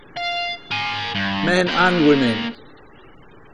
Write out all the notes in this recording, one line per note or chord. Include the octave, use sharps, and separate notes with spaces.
F5
A#4 G#5
G2
A#3 G5